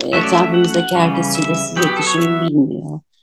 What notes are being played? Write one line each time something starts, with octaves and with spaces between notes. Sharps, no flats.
F#3 A3 C#4 E5
D5
E5
E5
F#5
C#3 E3 G3 C#4
E5
F#3 B3 G4
G4
A4
C#5
E5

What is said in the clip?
etrafımızdaki herkes şiddetsiz iletişim bilmiyor.